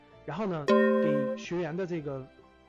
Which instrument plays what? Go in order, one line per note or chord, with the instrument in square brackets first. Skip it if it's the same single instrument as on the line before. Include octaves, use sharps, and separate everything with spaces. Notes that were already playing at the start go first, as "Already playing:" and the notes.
[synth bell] A3 G4 [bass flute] C5